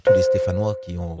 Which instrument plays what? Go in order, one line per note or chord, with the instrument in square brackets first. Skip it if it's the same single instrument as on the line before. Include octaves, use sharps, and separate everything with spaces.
[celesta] C5